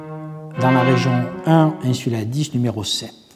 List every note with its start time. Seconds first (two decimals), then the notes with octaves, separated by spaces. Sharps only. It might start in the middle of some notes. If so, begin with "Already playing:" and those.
Already playing: D#3
0.56 F3 C4 F#4 C5
1.32 F#3